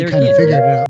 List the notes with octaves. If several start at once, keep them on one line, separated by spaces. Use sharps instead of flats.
C#5
C#5
A#4
F5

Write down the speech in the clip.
there kind again, of figured it out